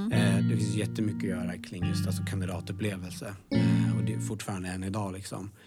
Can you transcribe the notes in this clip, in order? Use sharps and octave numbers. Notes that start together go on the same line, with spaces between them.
A#2 F3 A#3
G2 D3 F3
A#2 F3 A3 C#4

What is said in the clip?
Eh, det finns jättemycket att göra kring just alltså kandidatupplevelse. Eh, och det är fortfarande än idag liksom,